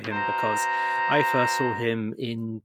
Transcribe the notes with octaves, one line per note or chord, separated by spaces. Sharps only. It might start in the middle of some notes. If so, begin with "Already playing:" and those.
B2 C5 A#5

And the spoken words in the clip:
him because I first saw him in